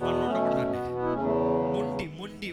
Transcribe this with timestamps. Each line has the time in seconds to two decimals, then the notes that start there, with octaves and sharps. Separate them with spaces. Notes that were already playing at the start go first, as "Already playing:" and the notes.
Already playing: E2 B2 B3
0.25 B2 A3 C#4
0.69 B3
0.91 B3
1.02 E4
1.13 E2 C#3 A3 C#4
1.24 A3